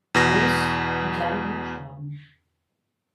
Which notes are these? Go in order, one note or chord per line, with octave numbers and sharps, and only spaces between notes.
E2 B2 A#6